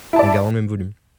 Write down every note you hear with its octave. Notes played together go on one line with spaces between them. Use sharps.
E4 D5 A5